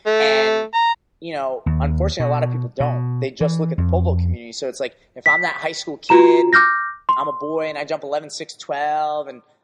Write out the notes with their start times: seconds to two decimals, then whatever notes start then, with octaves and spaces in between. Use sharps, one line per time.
0.07 A3
0.74 A#5
1.66 D#2
2.20 B2
2.80 B2
3.41 E3
3.78 F2
5.26 B6
6.09 F4 F#4 A#5 E7
6.53 D6 F6 G6 A#6
7.09 C6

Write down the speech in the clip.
and you know, unfortunately, a lot of people don't. They just look at the vault community. So it's like if I'm that high school kid and I'm a boy and I jump 11, 6, 12 and